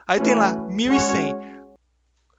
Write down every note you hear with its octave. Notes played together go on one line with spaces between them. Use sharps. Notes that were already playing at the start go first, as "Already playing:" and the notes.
E3 A3 C#4 F#4 B4
G#3 C#4 F#4 C#5